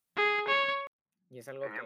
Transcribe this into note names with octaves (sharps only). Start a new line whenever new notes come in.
G#4
C#5